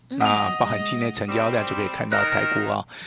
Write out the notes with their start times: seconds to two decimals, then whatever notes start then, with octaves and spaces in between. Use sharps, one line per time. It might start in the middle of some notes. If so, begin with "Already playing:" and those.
0.21 D#5 F#5 F7
1.29 G3 C4
2.12 D#3 A#4 F#6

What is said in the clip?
那包含今天成交量就可以看到台股啊